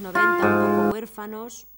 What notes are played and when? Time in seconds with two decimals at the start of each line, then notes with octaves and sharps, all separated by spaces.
0.15 F4
0.42 G#2